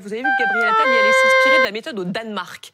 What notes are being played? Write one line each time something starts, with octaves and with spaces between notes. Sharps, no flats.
G5
G5
F5
A4
C5